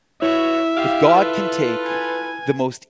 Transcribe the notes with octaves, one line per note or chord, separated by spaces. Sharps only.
E4 F#4 B4 C#5 E5
G4 F5
F4 A4 B4
G#5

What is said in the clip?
If God can take the most